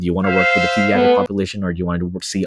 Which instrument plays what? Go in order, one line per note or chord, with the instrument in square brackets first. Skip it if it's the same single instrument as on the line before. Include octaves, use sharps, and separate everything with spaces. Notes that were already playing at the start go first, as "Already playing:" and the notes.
[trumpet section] C5 E5 F5
[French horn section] A3 B3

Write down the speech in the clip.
Do you want to work with the pediatric population or do you want to see